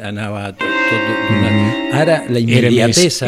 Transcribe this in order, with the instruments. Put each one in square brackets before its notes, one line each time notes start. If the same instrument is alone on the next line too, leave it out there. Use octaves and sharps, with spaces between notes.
[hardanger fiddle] C#4 A#5 [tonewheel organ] D#4 E4 G4 [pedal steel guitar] C5